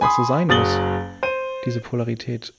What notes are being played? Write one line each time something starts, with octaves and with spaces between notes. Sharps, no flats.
G#5 B5 C6 D#6
F#1 F#3 D#6 A6 F#7 G7
C5 D#7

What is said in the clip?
auch so sein muss, diese Polarität.